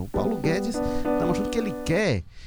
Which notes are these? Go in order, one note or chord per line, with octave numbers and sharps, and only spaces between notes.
G3 B3
G3 B3
B3 D4
B3 D4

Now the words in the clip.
O Paulo Guedes está mostrando que ele quer